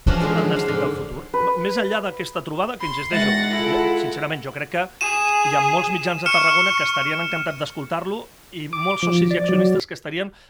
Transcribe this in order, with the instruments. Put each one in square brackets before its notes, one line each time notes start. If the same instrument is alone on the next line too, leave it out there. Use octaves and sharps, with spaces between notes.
[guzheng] E3 F3 C#4 D4 F#4 A#4
D3 D#3 F3 G#3 C5
F#3
D4 F5
G#2 D3
[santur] B4
[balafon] B5 [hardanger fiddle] C6
[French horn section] E2 B2 D#3 [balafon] G#3 E5 [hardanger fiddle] F#5 [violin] A6 A#6
[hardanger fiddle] E4 [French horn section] F4 G#4 A4 [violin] F#5
[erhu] G#4 [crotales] D#7 E7
[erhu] C#6 [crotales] F6 C#7 E7
[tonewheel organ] D6
F3
D5
F#3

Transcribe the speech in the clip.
el nàstic del futur. Més enllà d'aquesta trobada, que insisteixo, jo, sincerament, jo crec que hi ha molts mitjans de Tarragona que estarien encantats d'escoltar-lo i molts socis i accionistes que estarien